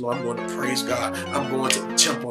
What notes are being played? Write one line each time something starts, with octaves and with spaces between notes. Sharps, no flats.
F3 F5
A3 C#5
C#4 C#5
F#2 F5
F3
F#5
A5
A3 F#5
F3 D#5
A#3
D#5